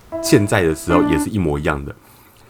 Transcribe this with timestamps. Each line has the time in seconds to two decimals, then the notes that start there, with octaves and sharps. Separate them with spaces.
0.12 E4
0.90 D4